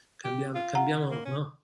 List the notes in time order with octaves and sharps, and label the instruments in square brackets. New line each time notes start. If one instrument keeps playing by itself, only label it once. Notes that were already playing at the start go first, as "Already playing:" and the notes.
[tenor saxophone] G4
F4
[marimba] F#5 A#5
[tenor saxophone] A#3
C#4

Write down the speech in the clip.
cambiando cambiamo, no?